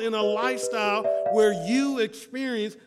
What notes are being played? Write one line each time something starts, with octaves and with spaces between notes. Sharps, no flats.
B4 D#5
G4
B4
G4
D5 E5
D5 F5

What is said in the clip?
in a lifestyle where you experience